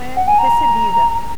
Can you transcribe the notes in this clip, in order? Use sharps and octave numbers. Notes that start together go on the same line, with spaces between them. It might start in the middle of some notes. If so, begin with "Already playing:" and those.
F#5
G#5
A#5